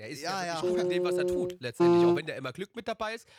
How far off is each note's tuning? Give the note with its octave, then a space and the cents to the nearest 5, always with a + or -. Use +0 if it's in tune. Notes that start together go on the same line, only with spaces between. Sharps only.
F3 +45
F3 -20